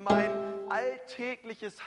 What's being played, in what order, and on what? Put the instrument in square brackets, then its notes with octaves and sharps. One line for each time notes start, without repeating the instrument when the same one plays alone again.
[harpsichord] G#3 [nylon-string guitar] G4 E5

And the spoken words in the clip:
mein alltägliches